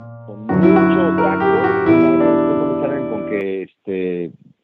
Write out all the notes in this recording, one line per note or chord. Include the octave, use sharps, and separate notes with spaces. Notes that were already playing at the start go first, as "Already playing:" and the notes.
Already playing: A#2 A#3
F#2 D3 F#3 F#4
E4
F#4
A#4
G4
G4
F#4
E2 B2 G3 E4
D4